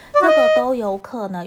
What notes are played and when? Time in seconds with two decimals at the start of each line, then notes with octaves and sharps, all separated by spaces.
0.15 D5
0.21 F#4
0.28 D#5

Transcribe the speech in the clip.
这个都有可能。